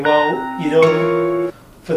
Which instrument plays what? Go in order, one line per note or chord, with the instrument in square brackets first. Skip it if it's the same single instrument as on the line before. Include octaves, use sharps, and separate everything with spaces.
[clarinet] A#5 [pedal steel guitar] F#6
[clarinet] C4
[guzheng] E3 C#5 [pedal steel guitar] F4 C#6 [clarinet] A#4